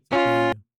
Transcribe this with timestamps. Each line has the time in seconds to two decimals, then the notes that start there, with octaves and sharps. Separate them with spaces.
0.12 C#4 F4